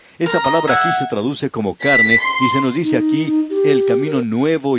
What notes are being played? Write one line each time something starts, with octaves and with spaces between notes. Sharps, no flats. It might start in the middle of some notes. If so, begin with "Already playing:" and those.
A#4 A#5
D#5
E5 F#5 G#6
B6
C6
D#4
G4
A#4